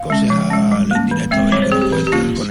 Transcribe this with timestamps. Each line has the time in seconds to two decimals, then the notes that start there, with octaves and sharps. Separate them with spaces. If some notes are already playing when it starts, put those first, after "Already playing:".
Already playing: F5
0.10 G#3 C#4
0.30 F3
0.50 G#3 C#4
0.72 G3
0.91 A#3 C#4
1.11 E3
1.31 G#3 C4 E5
1.52 G3 C#5
1.62 C5
1.72 C4 G#4
1.82 G4
1.92 E3
2.07 G4
2.12 A#3 C#4 F4